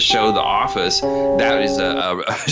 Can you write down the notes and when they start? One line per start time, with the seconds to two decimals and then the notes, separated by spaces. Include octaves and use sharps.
0.10 G4
1.02 C#3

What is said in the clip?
show The Office, that is a, a,